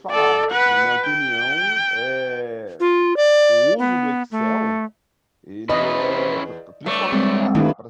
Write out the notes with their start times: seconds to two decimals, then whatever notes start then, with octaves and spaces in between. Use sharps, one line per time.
0.10 A4 D5
0.51 B4 F#5
1.06 G5
2.80 F4
3.17 D5
3.79 B3
4.31 A3
5.70 E2 C#4 E4 B4 D#5
6.86 G2 A3 C#5 D5
7.12 G3 G#3 C4
7.55 G2 D#3 A3 E4